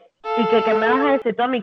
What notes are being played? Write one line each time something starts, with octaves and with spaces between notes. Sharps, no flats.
A4 F5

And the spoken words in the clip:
y que, ¿qué me vas a decir tú a mí?